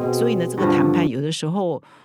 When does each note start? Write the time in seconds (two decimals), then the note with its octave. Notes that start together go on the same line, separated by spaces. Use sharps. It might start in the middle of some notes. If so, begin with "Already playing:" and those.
Already playing: B2 G#3 C4
0.58 G2 D3 F3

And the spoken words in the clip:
所以呢，这个谈判有的时候。